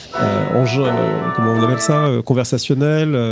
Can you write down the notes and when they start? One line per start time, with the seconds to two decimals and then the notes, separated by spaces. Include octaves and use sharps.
0.13 F#3 B3 F#4 B4 E5 E6
0.49 E5 E6
0.84 F#3 C4 F#4 A4 E5 E6
1.20 D5 D6
1.55 A3 E4 A4 D5 D6
1.72 E5 E6
1.91 D5 D6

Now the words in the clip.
euh, comment on appelle ça, conversationnel.